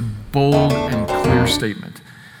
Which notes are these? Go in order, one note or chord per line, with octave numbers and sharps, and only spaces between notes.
E2 D#3 A3 B3
A3 D4
F2
F#2 C4 D4
B1 F2 A#3
D4 C#7